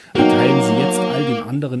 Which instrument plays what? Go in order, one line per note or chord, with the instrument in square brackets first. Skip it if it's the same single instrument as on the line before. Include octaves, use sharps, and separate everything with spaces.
[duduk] F#3 [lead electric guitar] A#3 [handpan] B3 D#4 [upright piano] F#4 G5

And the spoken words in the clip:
erteilen sie jetzt all den anderen